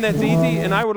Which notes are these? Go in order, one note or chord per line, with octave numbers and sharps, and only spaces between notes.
E3
D3
A3
C#4
E3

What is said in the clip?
that's easy, and I would